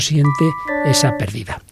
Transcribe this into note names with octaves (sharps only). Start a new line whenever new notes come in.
B5 D6 B6
D4 C#5 A6 B6